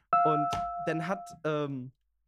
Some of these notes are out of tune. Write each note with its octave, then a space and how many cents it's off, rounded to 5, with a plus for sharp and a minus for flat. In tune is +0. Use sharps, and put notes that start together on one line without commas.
F5 +0 E6 +0